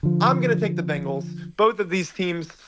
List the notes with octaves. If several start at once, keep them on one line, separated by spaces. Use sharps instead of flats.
D3 F3